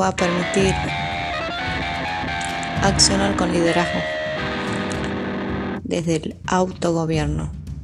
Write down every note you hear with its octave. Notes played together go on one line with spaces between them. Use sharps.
C#3 F#3 A#3 D#4 C5 D5
E5 F#5
F#5 G#5
F5 G5
D#5
E5
F5
C3 E3 A3 F#5
F5 G5
F#5 G#5
F5 G5
D3 F#3 B3 D#4
D#5 F5
A#2 G3 B3 D#4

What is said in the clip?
va a permitir accionar con liderazgo desde el autogobierno,